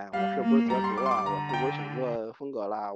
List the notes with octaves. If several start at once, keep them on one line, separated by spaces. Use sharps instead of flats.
G3 F5
A#3
G3 A#5
C6
D6
C6
D6
D3 A#5
A#5
G5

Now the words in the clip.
我是不是择时了？我是不是选错风格了？